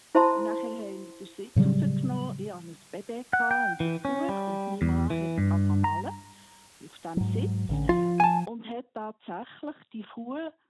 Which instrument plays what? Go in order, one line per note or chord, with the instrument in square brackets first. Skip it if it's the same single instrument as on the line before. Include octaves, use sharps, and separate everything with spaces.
[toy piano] E4 C5 E5 A5 B5 C6
[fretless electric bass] A2 C#3 F#3 G3
[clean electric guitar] F#5
G5
E3
C#4
G3
E2
E3
G2
A#5
[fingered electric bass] G#2 F#3
A1 D3 C#4
[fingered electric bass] F3 [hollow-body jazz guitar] F4
[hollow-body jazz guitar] G#5 A5